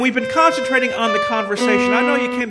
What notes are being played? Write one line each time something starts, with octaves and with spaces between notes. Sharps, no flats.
C5
D5
B3